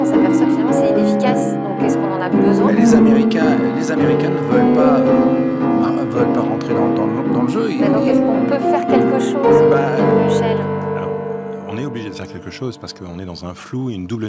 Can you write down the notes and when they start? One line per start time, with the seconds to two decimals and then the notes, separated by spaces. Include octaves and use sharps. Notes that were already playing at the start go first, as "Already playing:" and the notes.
Already playing: C2 C3 C#4 D#4
0.13 C2 C3 E3 D#4
0.41 D#4
0.68 D#2 C#3 E3 C#4
0.95 G#3
1.23 D#2 C#3 E3
1.77 F#1 F2 C#3 E3
2.32 F#1 F2 C#3 E3 G3
2.59 G#3
2.76 A#3
2.86 C2 A#2 A3
3.41 C2 A#2
3.96 F#1 F#2 D3
4.50 F#1 F#2 D3 B3
4.78 C4
5.05 E2 C#3 E3 C4
5.60 E2 C#3 E3
6.14 F#1 E2 C#3 E3
6.70 F#1 E2 C#3 E3
7.24 E2 C3 D#3
7.79 E2 C3 D#3 C#4
8.06 C4
8.34 C2 A#2
8.61 F4
8.88 C2 A#2 G4
9.43 G1 G2 D3 A#4
9.98 G1 G2 D3